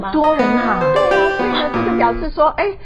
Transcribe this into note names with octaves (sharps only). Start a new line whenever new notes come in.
D#5
B3
C5
D5
G4
B3
A#2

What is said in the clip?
那么多人呐！对呀，所以呢，这就表示说，哎，